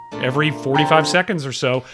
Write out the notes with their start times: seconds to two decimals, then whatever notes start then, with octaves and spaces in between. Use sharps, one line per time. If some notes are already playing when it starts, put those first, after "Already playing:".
Already playing: A#5
0.12 A#2 A3 D4
0.74 F2 D3 F3 C4 G5 A#5